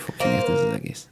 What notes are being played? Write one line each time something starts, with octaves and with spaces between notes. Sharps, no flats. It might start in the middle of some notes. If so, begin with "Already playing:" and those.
A#3 C5
A#4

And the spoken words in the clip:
fog kinézni ez az egész.